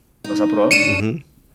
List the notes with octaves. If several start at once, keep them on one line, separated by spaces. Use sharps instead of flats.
D#4
C#4 D4 C#7 D#7 E7